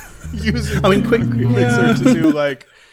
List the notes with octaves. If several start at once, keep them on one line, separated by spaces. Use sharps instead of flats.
D#2
C#3
C#3
C2 A#3 C4
A#2
A#2
C#3 A3 B3
C#3